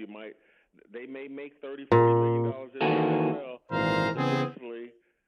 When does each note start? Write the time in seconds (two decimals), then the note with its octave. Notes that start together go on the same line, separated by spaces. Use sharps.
1.92 A#2
2.81 D#3 E3 A#3 F#4 G#4 A4
3.71 G#1 A#2 E3 C5 F5 A#5
4.17 C#3 E3 B3 C4 G#4